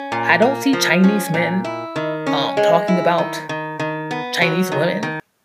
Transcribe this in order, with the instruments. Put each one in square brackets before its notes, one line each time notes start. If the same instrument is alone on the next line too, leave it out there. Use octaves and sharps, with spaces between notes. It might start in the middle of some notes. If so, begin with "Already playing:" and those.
Already playing: [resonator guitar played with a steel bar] C#4
A#2
A#3
F3
C#4
A#2
E4
D#3
C#4
G#3
E4
D#3
D#3
D#3
B3
F#3
D#3
D#3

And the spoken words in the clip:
I don't see Chinese men um, talking about Chinese women.